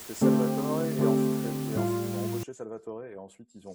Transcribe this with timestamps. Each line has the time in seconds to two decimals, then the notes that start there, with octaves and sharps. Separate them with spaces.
0.21 D3 A3 C4 G4
0.98 D3 A3 C4 G4
1.75 A2 G3 F4